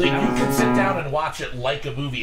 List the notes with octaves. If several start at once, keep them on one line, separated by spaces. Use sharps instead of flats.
C#3
B2
C#3
B2
C#3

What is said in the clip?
Like you was- could sit down and watch it like a movie.